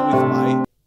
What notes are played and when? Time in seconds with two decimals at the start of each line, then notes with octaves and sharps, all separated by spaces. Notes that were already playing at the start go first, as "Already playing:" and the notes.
Already playing: C4 D4 F4
0.13 C3 A3